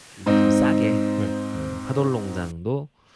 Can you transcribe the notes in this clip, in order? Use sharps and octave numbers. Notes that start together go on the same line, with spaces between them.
G#2 C4 D#4